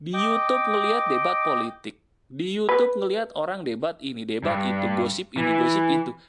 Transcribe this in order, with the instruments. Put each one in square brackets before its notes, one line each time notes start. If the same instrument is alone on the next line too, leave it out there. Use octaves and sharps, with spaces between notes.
[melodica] D#5 G5 D6
[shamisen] B4
[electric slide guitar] G2
E3